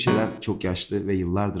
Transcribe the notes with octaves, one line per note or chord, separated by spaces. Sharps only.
B2 F#3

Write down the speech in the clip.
şeyler çok yaşlı ve yıllardır